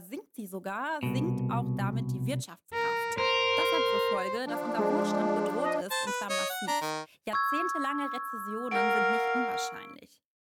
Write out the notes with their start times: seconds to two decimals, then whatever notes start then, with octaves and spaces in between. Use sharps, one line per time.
1.03 C2 B2
2.73 A#4
3.18 A#4 C5
4.47 F3 D4
4.78 G#3
5.63 D#5
5.91 C5 A5
6.07 B4
6.30 C#5 D#5
6.49 F#5
6.67 D4 A#5
6.82 D#3
7.33 C#6 E6 G#6
8.71 A#4 F5 F#5 D7